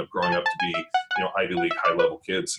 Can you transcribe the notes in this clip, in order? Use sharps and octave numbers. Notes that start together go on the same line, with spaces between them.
A5
G#5
A5
G#5
E5
F#5
F#5
G#5
F#5
E5
D5
B4